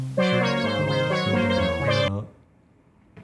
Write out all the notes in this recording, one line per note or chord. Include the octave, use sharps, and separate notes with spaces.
F#3 C5 D5
A#3 C#5
C#5
G#2 C5
D#3 C5
F#3 C#5
A#3 C5
C5
E2 C#5
C#3
C5 D5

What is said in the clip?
喋りたい人がいたら